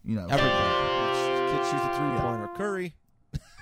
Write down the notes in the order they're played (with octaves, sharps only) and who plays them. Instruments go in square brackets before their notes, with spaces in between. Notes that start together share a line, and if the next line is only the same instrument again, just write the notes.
[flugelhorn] F4 [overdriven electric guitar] G4 C5 [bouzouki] D5